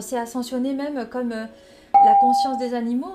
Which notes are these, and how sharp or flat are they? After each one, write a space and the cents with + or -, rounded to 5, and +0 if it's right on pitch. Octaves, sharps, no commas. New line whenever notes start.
G5 +30